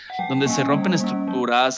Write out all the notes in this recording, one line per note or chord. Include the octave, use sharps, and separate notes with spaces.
F#5
F#3 G5
A#3 C#4 G#5
G3
A#3 C#4
F#3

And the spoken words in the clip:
donde se rompen estructuras,